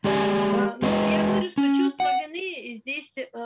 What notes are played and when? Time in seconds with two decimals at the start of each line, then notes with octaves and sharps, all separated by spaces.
0.04 G#3 G4 G#4 D5 G5 G#5
0.82 G#3 F#4 G#4 B4 D#5
1.58 C#4
2.00 F#5